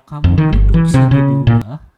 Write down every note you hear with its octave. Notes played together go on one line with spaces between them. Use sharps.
F2
D#3
G1
E3
C3
C#3
A#2